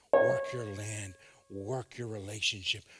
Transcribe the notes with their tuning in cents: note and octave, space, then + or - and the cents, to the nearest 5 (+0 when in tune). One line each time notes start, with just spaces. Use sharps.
C#5 -25